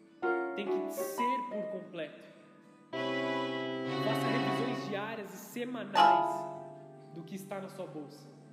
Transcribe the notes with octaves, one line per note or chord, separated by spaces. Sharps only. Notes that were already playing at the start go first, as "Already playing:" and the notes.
C#4 F4 A#4 F#5
D4 E4 F#4 G#5
D#4 G4 C#5
B5
D#5
C3 C#4 E4 B4
C#3 F#4
E4 F4 G#4 A5